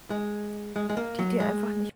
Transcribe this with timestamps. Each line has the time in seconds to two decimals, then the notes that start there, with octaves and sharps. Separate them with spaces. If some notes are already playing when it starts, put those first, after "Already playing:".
0.10 G#3
0.76 G#3
0.90 G#3
0.97 A#3
1.19 F#3
1.40 G#3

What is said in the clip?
die dir einfach nicht